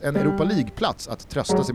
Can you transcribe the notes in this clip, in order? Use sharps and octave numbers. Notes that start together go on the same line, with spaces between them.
G3
F#3 G#3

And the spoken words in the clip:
en Europa League-plats att trösta sig